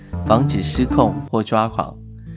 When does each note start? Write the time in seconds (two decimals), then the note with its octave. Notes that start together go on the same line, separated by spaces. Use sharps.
0.13 F2
0.26 D3
0.50 D#2
0.75 C2
0.90 D4
1.06 C#3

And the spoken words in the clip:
防止失控或抓狂。